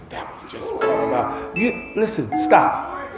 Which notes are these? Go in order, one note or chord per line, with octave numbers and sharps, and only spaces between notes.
C#4 E4 A4
D7 E7
D#4 F#5